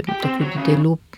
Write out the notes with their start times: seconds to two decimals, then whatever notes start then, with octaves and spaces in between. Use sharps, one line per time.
0.09 G4
0.23 C4
0.41 F#3
0.57 C#3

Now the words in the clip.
tokių didelių